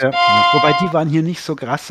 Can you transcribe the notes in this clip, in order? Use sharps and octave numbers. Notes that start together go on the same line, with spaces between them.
F5 C6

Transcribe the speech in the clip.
ja. Ja. Wobei die waren hier nicht so krass.